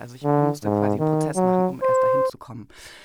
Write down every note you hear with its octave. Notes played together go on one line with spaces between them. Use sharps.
D3
G#2
D#3
F#3
C5